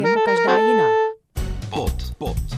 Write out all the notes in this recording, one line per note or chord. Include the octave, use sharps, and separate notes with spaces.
A#4
A4
A#4
A#4
C4 F#4 A4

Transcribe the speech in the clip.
jako každá jiná. Pod, pod.